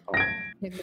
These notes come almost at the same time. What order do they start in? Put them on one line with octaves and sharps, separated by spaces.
A#6 D7 G#6